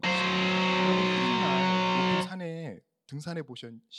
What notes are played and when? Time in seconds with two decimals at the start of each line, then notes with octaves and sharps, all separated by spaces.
0.04 F#3 C5